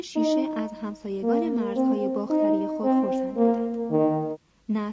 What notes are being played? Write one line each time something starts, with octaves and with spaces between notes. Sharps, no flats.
D#4
A#3
C4
D#4
C4
A#3
D#3